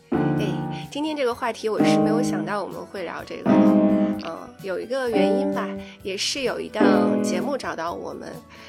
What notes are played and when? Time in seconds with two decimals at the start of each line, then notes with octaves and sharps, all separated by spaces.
0.12 D#2 D3 F3
1.79 D#3 G#3 D4
3.46 C2 B2 G#3 C4 D#4
5.13 G3 D4 G4 D5
6.80 B2 G#3 D4 G#4 B4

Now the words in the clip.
哎，今天这个话题我是没有想到我们会聊这个的，嗯，有一个原因吧，也是有一档节目找到我们，